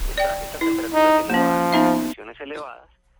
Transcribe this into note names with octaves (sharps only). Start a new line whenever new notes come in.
D5 G5
E4
D#4
F3 A#3 C#4
B3 D#4 E5